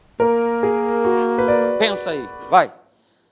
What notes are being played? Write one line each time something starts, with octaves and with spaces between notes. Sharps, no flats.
A#3 A#4
G#4
F#4
B4
D5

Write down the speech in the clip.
Pensa aí, vai.